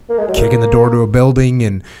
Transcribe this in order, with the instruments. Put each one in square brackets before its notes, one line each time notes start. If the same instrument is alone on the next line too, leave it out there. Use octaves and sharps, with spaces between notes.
[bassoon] A#3
G#3
F#3
A#3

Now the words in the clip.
kick in the door to a building and